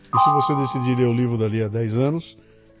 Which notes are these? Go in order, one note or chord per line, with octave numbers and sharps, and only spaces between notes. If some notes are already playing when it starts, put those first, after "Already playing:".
G5 G#5 B5 C6 D6 D#6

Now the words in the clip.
E se você decidir ler o livro dali a 10 anos?